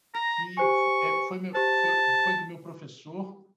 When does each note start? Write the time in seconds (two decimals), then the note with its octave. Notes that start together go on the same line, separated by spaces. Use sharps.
0.15 A#5 A#6
0.57 G4 C5 G#5 C#6
1.55 G4 C5 A5